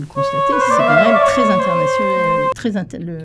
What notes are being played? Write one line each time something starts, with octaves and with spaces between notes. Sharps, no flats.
C#5
B4
C5
D5
E5
F5
E5
C#5
D5
C#5
C5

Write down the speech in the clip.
le constater, c'est quand même très international. Très